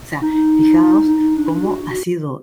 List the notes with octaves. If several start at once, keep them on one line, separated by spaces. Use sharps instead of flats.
D#4
D#4
D4
F#4